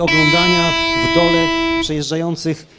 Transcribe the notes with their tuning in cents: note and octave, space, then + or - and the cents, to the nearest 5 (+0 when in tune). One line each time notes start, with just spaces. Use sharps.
E4 +5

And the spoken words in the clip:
oglądania w dole przejeżdżających